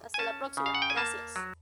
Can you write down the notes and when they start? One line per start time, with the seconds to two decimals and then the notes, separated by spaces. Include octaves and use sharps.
0.14 G#5
0.19 C#4 A5
0.57 C#3
0.66 F5
0.75 F#5
0.82 G5
0.90 G#5
0.97 A#3 A5
1.36 F#3